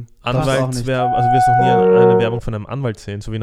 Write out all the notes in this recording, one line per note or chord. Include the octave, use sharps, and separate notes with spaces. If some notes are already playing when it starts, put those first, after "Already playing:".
F#5
F#3 A#4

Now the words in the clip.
Nicht. Anwaltswerbung, also wirst du noch nie eine Werbung von einem Anwalt sehen, so wie in